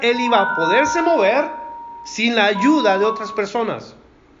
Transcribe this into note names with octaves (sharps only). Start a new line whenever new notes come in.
A#5
B5
F#6
F6
A#5
B5
C#6